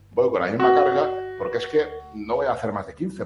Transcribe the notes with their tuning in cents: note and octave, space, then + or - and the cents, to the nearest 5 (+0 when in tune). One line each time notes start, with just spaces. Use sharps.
F#4 +15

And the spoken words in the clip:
Voy con la misma carga porque es que no voy a hacer más de 15,